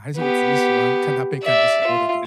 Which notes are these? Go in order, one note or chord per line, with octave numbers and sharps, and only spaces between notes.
B3 G4
D5 E5
F4